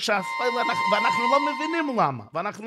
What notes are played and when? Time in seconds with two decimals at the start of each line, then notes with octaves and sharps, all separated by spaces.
0.21 A#5 C6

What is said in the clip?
שאפל, ואנחנו לא מבינים למה, ואנחנו